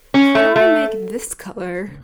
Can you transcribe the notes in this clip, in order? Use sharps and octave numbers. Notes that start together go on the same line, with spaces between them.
C#4
A3
A3